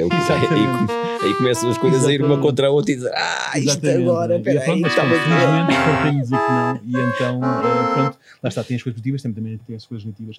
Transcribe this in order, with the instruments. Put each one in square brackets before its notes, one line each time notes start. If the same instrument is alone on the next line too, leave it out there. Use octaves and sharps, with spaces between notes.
[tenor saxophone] F4
A#3
G4
E4
E3
[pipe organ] B3 E4 F#4 [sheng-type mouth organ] D5
[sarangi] C#4 [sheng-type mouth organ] E5 F5 D#6
[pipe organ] F2 D#3 [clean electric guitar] C3 [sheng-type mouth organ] F5 E6
[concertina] E4 G#4 A5
C5 C#5
A3 C4 C#4
A#3 C4 A4 C6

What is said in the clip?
Eu, aí, aí começam as coisas Exatamente. a ir uma contra a outra e dizer, ah, isto Exatamente. agora, peraí, pronto, mas pronto, felizmente fartei-me dizer que não. E então, uh, pronto, lá está, tem as coisas positivas, também tem as coisas negativas,